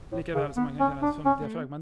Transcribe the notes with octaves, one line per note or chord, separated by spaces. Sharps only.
A2
C#3
B3
C#4
D4
C#4